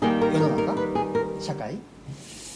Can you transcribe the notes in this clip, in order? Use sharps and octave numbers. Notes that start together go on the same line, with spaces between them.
D#3 G3 A#3 D#4 G#4
A#4
A#4
A#4
B4
G#4
A#4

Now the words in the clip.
世の中社会